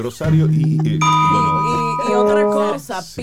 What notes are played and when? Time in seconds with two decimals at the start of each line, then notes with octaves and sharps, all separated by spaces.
0.24 D#3
1.01 B5 D#6 D7
2.07 G#3